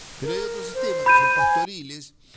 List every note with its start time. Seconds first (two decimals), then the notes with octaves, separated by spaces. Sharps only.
0.24 A#4
0.74 C5
1.06 B5 G6 D#7
1.38 G#5